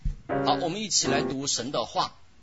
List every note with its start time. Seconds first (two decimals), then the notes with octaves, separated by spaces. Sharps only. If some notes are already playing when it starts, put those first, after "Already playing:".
0.29 C#2 C#3 G3 C#4
1.04 E2 C3 G3 A#3 F4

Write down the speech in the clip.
好，我们一起来读神的话。